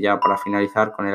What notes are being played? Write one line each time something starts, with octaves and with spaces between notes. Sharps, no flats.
B5